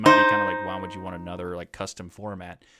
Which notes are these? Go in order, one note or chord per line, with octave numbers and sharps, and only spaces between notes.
D#4 C5